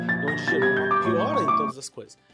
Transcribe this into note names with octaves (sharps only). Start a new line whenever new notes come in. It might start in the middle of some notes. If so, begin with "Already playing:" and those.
Already playing: A#2 F3 G#6
A6
A#6
B2 G3 A6
G#6
G6
D6
A2 F#3 C#6
C#6
C#6
D6